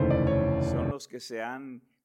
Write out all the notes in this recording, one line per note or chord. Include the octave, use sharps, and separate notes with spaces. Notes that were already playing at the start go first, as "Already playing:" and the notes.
Already playing: F1 D#2 C#3 E3 A3 C5
D5
C#5